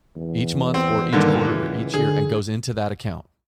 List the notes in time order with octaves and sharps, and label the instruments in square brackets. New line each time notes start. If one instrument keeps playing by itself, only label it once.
[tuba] E2
[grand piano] C4
[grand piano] G2 A#2 D3 [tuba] D#3
[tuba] C#2 [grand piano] E3
[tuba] D3 [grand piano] G#4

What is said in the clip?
each month or each quarter or each year and goes into that account.